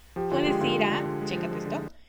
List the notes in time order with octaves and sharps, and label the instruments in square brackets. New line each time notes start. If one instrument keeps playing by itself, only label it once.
[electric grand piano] F3 [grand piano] G4
[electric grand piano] D3 [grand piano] F4
[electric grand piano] G#3 [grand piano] G4
[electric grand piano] D3 [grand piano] F4
[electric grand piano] G#3
D3
D3
G#3
F3
G#3
D3